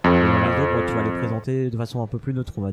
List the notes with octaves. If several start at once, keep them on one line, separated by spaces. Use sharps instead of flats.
F2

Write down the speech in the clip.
Et Voilà. les autres, bon, tu vas les présenter de façon un peu plus neutre, on va